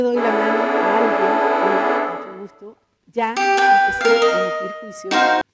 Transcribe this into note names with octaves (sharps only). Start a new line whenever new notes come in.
B3 C#4 D4 E4 G#4 A4
G4
B4 G5
A#4 F5
D#5
D#4 F#4 C5 F5